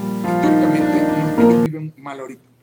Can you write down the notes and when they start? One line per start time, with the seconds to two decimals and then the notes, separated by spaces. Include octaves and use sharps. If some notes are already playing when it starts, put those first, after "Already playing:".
Already playing: A#2 F3 G3
0.24 F3 F4
0.43 D#3 D#4
0.62 D4
0.81 D4
0.95 D#3 D#4
1.09 D4
1.23 D4
1.38 A#2 F3 A#3 A#4